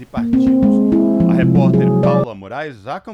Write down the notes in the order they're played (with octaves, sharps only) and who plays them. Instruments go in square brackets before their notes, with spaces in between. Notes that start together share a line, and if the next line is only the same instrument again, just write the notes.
[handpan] A#3
C4
C4
G#3
E4
F3
C3
F#3
G#4
D5